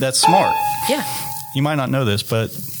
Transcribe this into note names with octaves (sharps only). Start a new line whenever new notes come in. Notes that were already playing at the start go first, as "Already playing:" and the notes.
G#5 A5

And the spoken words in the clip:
That's smart. Yeah, You might not know this, but